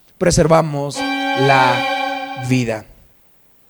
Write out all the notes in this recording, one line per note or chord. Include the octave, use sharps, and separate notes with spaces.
C#4 G5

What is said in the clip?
preservamos la vida.